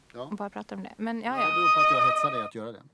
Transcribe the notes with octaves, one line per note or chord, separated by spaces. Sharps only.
D#5 D#6